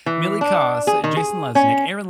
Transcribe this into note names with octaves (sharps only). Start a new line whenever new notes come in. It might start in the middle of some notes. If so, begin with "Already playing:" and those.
E3
D4
G#4
D#3
G#4
C#4